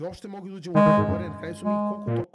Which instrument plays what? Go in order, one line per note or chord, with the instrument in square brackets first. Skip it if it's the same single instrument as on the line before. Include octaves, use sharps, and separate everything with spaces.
[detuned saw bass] D#3 [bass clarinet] G#3
[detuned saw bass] D#3
G#2
F#2
[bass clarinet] G#3
[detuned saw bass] A#2